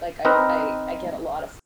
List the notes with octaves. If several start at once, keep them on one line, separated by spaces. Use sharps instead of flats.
C4 D#4 A#4 B4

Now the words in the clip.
Like I, I, I get a lot of